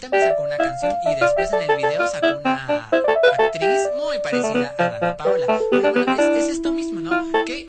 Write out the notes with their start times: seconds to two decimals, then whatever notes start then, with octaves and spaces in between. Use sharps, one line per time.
0.12 G4 D5
0.22 E5
0.30 D5
0.59 E4 F5
0.83 D4
1.06 D4 E5
1.21 F4 D5
1.36 G4 E5
1.53 A4 D5
1.69 A4
1.83 A4
1.99 F4
2.23 E4
2.45 C4
2.69 D4
2.92 E4 C5
3.04 A4 D5
3.15 E5
3.23 B4
3.27 F5
3.38 A4 E5
3.62 G4
3.85 D5
4.33 B3
4.43 A3
4.54 B3
4.79 F3
5.02 F3
5.25 G3 B4
5.49 A3
5.60 A4
5.72 B3 G4
5.84 D4
5.96 B3
6.07 C4
6.18 D4 E4
6.65 E4
7.11 E4 F4
7.34 A4